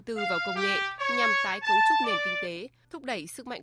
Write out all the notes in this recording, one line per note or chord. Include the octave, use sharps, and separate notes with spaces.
F5
G4
C#5
A5
D5